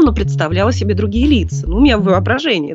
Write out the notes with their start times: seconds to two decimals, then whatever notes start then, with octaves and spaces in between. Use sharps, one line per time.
0.06 D2
0.25 C#3
0.51 G2
0.63 F#2
1.15 C#2
1.30 E2
1.52 C#3
1.66 A1
1.87 D2
1.99 F3
2.14 G2